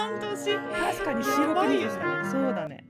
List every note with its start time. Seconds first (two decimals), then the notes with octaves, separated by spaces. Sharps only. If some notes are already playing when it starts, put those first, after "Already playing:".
Already playing: G#3
0.09 A#2
0.29 C#4
0.48 A#2 G4
0.67 G#3
0.74 F4
0.87 A#2
0.99 G4
1.06 C#4
1.25 A#2 G#4
1.45 G#3
1.64 A#2 G4
1.83 C#4
2.03 D#3 F4
2.22 G3
2.41 D#4